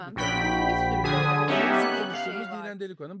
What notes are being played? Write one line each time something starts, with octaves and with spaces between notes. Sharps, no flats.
A#1 F#4 G5 B5 B6
D3 G#4 G#5 D#6
B3 C#4 D#4 G4 E5 F#5
F#6
F5